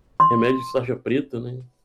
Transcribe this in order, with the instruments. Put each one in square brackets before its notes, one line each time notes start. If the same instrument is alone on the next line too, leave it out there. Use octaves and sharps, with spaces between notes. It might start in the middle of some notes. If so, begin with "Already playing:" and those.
[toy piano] C6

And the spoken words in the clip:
remédio de sarja preta, né?